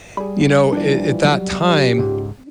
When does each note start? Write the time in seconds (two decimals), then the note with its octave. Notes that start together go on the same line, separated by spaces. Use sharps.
0.17 G3 G#4 B5
0.73 E3 F3 D4 D5
1.25 F#3
1.66 A#2 C#4 G4
1.98 C#2 G#2